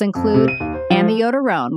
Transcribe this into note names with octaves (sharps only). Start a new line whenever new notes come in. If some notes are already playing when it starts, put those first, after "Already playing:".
F2
C3
D#7
D#2
C5
F3
A3